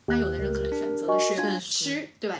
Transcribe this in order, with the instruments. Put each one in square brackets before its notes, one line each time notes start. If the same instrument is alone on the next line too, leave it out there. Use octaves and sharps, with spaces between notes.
[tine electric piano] D#2 [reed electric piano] G4 F#6
[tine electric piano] C#2 [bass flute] A#4
[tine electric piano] D4
[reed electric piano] F#4 [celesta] D#5 G#5 C#6
[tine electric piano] D4 F4 G#5 [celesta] G#6